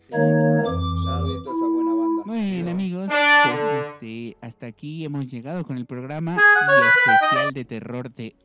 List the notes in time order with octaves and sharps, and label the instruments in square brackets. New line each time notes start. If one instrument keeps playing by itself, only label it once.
[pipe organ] D#3 G#3 A#3 D#4 C#5
F2 E3 D6
E4
[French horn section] D4
D3
[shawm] G#4
F#5
C#5
B4
B4
G5
D#5
D5